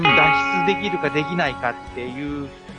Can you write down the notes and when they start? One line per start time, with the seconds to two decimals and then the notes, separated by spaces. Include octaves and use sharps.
0.05 C#4 G#4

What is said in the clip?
脱出できるかできないかっていう